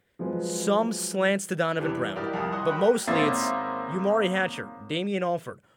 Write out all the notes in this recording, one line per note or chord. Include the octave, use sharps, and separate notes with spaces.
F3 F#3 G#3 B4
E2 G2 C3 E3
E4 F#4 G4 A#4 D5 D#5
C2 F2 A#4 A5 D#6
C#5 D#5 F#5 C6 C#6 D#6
F#4 G4 A#4 F#5 G5 B5
G#1 A#3 C#4 C5 E5 A6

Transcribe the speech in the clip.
some slants to Donovan Brown, but mostly it's Umari Hatcher, Damian Alford,